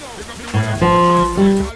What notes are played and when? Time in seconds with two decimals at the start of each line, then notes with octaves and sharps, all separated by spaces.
0.54 A2
0.81 F3
1.37 G3